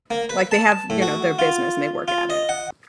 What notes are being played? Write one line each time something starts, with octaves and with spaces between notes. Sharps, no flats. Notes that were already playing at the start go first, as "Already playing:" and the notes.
A#3
B4
A5
A2
F#4
F4
F4
D#5
F#5